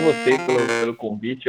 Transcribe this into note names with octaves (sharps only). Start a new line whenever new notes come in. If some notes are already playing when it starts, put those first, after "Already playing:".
Already playing: A#3
D#3
F3
D#3
C3
A#2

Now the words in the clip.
a vocês pelo, pelo convite.